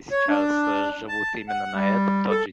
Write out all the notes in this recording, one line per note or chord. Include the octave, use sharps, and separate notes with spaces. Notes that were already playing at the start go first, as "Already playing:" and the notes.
C#5
D4
A5
F#5
G3
A4